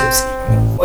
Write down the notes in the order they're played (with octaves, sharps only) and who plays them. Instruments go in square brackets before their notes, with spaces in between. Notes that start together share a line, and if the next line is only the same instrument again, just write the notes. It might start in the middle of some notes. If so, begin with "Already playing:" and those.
Already playing: [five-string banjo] C4
[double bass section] A1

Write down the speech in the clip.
MC, mano. O